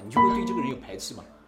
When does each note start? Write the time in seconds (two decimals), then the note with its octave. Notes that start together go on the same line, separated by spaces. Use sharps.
0.16 A#3 B5